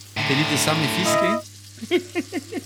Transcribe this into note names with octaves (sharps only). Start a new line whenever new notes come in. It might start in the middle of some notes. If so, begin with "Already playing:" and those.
A2 D3
E4 D#5